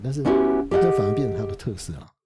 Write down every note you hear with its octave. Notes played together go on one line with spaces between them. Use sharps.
B3 C#4 D4 E4 F#4 G4
G4 G#4 D#5 F#5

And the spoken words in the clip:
但是这反而变成它的特色了。